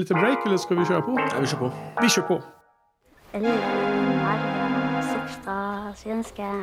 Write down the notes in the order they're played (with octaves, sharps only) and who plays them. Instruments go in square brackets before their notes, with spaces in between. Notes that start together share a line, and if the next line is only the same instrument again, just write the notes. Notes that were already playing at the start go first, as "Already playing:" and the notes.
[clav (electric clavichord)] F4 G#4 A#4 B4 D5
G#2
D#3 C4 C#4 A4 C5 C#5
G#1 D2
A#4 D5 E5 F#5 G#5
[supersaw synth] D#3 B3 C4 F5 G#5